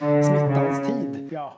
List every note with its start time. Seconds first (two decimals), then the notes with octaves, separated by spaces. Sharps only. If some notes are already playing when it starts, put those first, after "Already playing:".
Already playing: D3
0.50 C#3